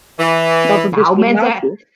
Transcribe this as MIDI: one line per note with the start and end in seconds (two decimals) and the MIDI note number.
0.19 0.84 52